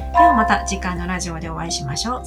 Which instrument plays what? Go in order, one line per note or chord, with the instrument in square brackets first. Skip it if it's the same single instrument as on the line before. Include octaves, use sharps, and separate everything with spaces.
[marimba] F5 B5 C6 A6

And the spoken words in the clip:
ではまた次回のラジオでお会いしましょう。